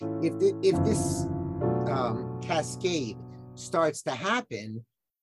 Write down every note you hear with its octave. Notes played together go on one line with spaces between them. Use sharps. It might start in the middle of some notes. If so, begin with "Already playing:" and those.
Already playing: A2 E3 A3 C#4 F4
G1 F2 C#3 E3
B2 F#3 A3 D4 F4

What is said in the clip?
if the, if this um, cascade starts to happen,